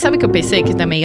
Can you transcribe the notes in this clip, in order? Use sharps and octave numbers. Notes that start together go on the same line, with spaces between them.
A#2 F4
C2
F#4
A#2
A4
C2